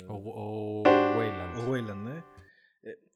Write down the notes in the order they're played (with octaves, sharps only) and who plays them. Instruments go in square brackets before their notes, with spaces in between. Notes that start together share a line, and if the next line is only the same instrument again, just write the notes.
[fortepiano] D4 F#4 G4 C5